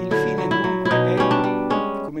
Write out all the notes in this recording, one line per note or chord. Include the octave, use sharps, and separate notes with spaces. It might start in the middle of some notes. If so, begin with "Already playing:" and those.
Already playing: A#2 F#3
D3 E4
F#3
E4
F#3
E4
B2 D#4
G3 C#4
D4
G3
G#3 C#4